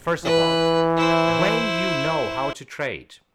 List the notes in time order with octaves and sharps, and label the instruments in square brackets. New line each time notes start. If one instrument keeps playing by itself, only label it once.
[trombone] E3 [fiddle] B4
[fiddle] E4 C5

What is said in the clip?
First of all, when you know how to trade,